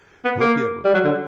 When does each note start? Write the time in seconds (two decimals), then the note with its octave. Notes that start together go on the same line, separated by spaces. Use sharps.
0.25 B3
0.40 A#3
0.84 G3
0.94 F#3
1.05 D3